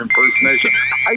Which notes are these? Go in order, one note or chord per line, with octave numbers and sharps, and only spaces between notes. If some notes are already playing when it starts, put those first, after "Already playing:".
C7
C#7
D7
C#7
C7
C#7
C7